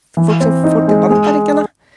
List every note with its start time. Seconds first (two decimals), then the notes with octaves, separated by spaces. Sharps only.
0.17 E3
0.40 C4
0.64 D#4
0.88 G#3
1.10 G#3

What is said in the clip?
fólk sem fór til bandaríkjana